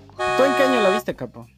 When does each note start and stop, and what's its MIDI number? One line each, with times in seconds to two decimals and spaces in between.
0.19 0.98 66
0.19 0.98 75
0.19 0.98 80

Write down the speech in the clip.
¿Tú en qué año la viste, Capo?